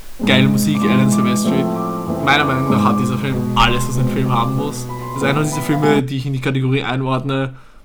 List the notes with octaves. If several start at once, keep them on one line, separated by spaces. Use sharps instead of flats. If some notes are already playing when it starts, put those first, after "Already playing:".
G#2 G#3 C4
D6
G#2 E3 G#3 B3 C6
D6
A2 F3 A3 C4
D6
F2 E3 A3 C4
D6
D6
G#2 G#3 C4 C6
D6
B2 G#3 B3
C6
B2 G#3 C4
D6
B2 B3
B5
C6
B5
A2 E3 B3
B5
F5
C3 G#3 G#5